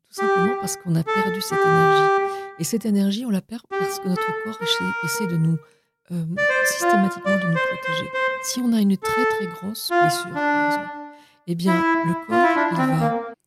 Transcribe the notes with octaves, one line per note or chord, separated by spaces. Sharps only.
G4
A4
G4
G4
A4
A#4
D5
C5
D5
F4
D5
C5
C5
C5
A4
F4
D4
E4
F4
E4
D4
C4
A#3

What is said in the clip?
Tout simplement parce qu'on a perdu cette énergie. Et cette énergie, on la perd parce que notre corps essaie, de nous, euh, systématiquement, de nous protéger. Si on a une très très grosse blessure, par exemple, eh bien, le corps, il va